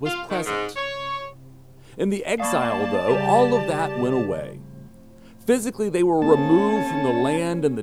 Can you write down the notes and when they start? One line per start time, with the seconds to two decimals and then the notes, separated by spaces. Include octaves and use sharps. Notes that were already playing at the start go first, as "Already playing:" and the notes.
0.05 F4
0.30 D#3
0.46 G#2
0.76 C#5
2.40 A#3 D5 F5 A5 B5 C#6 D#6
3.10 C#3 G3 G4 G#4
6.22 A#3 C4 C#4 G#4 A5